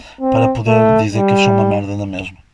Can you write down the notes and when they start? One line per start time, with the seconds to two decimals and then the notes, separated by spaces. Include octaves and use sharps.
0.21 C4
0.67 A3
1.13 G3